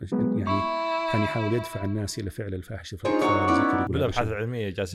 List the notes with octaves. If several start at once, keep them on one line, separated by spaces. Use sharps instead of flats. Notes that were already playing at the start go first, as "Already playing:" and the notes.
F#3 G#3 B3
E4 C#6
G#3 D4 D#4 F4 C5 C#5
F#3 A#3 F#4 C#5
B3 C#4 D#4 E4 D5 D6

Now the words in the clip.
يعني كان يحاول يدفع الناس إلى فعل الفاحشة في الأطفال وزي كذا يقول بالأبحاث العلمية جالس